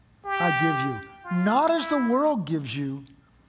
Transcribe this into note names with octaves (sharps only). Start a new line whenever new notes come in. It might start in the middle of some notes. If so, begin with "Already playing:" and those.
G4
F4
E4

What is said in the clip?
I give you. Not as the world gives you,